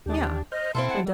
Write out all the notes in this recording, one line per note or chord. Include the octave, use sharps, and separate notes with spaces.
D#2 D4 G4
C5 D#5 F6 G6
B2 C4 E4 A4 F5 C6
F#5 G#5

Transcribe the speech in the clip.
Ja. ja. Und genau.